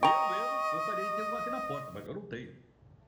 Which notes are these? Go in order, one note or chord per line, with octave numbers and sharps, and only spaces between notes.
D#5 G5 A#5 C#6